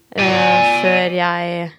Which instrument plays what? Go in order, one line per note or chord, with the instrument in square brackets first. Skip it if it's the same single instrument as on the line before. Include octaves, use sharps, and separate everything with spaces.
[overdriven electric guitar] D5 G#5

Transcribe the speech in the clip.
uh, før jeg